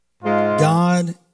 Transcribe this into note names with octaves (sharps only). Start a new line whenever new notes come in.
G#2 G#3 F4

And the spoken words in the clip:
God